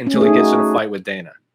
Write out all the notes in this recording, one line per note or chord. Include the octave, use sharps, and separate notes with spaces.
C#4
A3
G#4
D#4
F#4